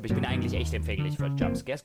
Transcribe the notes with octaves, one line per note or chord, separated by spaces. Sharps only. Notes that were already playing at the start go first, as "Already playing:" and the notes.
G2 A#2 F#3
F#2 B2 D#3
D#2
D3
C#3
F#1 F2 A#3 C4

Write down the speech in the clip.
Aber ich bin eigentlich echt empfänglich für Jumpscares.